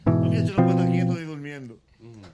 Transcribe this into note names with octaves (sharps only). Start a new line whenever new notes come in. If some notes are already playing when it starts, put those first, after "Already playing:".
G#2 B2 E3
B2 F3 C4